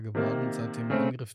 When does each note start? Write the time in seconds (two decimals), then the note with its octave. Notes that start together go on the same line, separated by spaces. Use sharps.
0.15 C3 D#3 A#3
0.90 C#3 A3 C4